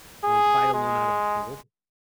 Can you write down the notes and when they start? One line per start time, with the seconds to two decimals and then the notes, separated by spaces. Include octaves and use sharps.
0.24 G#4
0.74 G#3